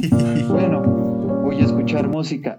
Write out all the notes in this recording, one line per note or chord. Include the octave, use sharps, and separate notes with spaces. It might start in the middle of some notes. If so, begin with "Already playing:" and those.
A#2
G3 C#4
A#2
G3 C#4
A#2
G3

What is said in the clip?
Bueno, voy a escuchar música.